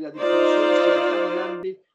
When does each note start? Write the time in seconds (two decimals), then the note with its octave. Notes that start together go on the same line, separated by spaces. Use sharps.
0.19 D#4 F4 C5 D5